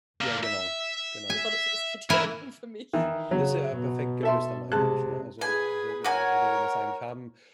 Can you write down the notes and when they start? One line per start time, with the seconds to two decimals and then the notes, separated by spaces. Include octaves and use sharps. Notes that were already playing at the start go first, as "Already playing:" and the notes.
0.21 D3 A#3
0.43 E5
1.30 G#5
2.10 E3 E4 A#4 G#5
2.93 D#3 E3
3.31 C#3 F#3
3.76 B2
4.23 A4 E5 C6
4.72 C3 G#3 A5 F#6
5.41 G#4 B4 G#5
6.04 F#4 A#4 C#5 G#5